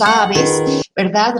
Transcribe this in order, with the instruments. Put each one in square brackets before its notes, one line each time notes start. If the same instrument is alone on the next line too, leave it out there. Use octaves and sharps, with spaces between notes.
[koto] F#5
[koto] D#3 [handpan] F4 G#4 B4
[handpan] C#4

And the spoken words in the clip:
aves, ¿verdad?